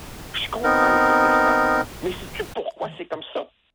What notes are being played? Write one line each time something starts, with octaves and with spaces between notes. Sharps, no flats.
B3 C4 D#4 A#4